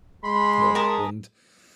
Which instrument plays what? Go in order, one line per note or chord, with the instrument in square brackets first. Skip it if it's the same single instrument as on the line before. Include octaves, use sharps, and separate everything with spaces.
[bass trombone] G#3 [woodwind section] B5 C6
[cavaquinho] A#4 A5 D#6